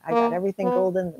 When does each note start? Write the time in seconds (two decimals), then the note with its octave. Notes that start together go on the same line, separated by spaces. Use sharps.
0.11 A#3
0.63 B3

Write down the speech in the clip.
I got everything golden.